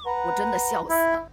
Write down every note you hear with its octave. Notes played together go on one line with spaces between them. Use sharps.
B4 F#5 A#5
E4